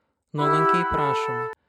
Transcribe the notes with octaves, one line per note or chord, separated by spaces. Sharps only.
E4 G4 F#5 B5 E6
A4